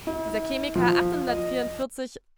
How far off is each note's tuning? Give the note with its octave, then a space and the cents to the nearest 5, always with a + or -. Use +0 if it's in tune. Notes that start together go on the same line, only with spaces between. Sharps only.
E4 -45
F3 +5
D#5 -10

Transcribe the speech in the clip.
dieser Chemiker, 1844